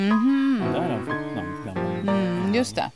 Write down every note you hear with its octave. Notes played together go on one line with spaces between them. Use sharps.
B5 C6 D#6 G#6
B2 C4 E4 F#4
D3 D#4 C6 G#6
A#2 F3 G4
A#2 D5 A#5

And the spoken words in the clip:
Mhm. Och där har jag fått namnet gamla mormor. Mm, just det.